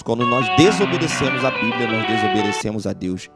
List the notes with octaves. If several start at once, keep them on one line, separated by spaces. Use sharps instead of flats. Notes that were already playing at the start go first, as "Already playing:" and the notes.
C#5
F#4
F2
C3
B1
D4
C5
B4
G4
E4
F#4
A4